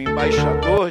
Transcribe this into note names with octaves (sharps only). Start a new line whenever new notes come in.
D2 A4
D2 A#4
D3 A4
D5